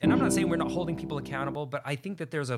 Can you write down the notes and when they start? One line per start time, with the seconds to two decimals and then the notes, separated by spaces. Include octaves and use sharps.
0.03 C2 C3 E3 G3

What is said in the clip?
And I'm not saying we're not holding people accountable, but I think that there's a